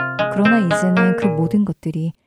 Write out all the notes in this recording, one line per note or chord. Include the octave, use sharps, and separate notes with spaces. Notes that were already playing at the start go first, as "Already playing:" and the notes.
Already playing: C3 F4
G#3
C4
G#3
A#3
A#2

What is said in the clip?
그러나 이제는 그 모든 것들이